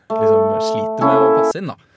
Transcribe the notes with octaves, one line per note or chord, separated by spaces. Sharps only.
A3
A#3 C#4 E4 A4